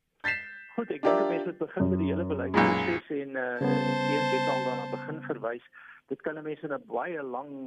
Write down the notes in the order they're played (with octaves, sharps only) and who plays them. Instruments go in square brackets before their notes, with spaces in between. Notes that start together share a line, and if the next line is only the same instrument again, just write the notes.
[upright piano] G6 A6 B6 C7 E7
D4 F4 G4 A#4 D5 E5
[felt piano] F#2
[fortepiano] B1 A#2 G#3
[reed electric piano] C#3 G3 B3 [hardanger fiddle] C5 A5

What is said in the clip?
Goed, ek dink mense moet begin met die hele beleidsproses en uh eens het al daarna begin verwys. Dit kan mense in 'n baie lang